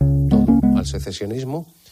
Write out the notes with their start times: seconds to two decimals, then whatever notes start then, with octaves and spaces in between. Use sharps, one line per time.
0.01 C#2 C#3
0.31 G#3 B3
0.48 A#3 C#4
0.63 G#3 B3